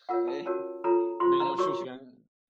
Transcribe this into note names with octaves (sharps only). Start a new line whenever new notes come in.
F4 A#4 C#5 F#5
A5
C#4 F#4 A#4 C#5 A5
F4 A4 C#5 A#5
F4 C5 C6
A#5
F#4 A#4 C#5 C#6